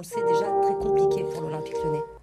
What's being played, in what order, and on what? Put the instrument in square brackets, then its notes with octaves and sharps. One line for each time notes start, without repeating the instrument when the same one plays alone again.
[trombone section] C2 A#2 G3 A#4
G4
D2 D3 A#3 G4
A#4
C2 C3 G3
A#4